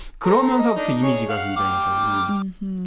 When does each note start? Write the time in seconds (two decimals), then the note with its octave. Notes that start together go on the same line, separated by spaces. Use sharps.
0.25 A4 C5 A#5
0.59 D#5
0.76 D4 D#4
1.03 G#4 C#5
1.30 F5 F#5
1.56 G5 D6 F6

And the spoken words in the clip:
그러면서부터 이미지가 굉장히 좀, 음.